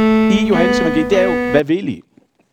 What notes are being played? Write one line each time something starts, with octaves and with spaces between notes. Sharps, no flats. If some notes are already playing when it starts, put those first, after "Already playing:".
Already playing: A3
B3
B3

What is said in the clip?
i Johannes evangeliet, det er jo, hvad vil I?